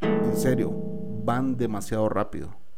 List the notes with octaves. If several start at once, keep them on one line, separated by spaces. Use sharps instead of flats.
G2 A#2 E3 G#3 A3